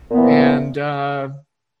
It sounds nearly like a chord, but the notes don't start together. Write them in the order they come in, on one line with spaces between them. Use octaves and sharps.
A#2 B3 E3 F3